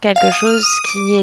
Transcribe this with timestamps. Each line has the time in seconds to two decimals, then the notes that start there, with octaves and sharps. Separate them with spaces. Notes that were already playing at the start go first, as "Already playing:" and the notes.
0.16 F5
0.32 D#6
0.47 F6
0.63 D#6
0.86 D6